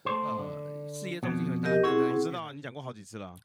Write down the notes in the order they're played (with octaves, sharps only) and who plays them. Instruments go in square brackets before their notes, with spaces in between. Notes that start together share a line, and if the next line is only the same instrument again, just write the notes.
[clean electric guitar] A3 C5
D3
F2 B2
[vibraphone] G4 A#4 D#5
[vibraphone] C4 E4 G#4 [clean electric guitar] F#4